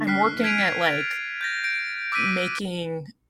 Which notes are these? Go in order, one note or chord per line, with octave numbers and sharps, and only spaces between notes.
F6 F#6 B6 C7
G#6 B6 D7 D#7 F7
A6
G6 A6 A#6
G6 A#6 D7
D6 E6 F#6 B6 D#7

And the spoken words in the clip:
I'm working at like making